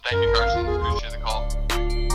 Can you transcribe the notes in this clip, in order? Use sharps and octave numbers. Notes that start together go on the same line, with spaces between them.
F#2 A#4
G#1
F5
E2 F4
G#4
C#2 C6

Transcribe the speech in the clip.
Thank you, Carson. Appreciate the call.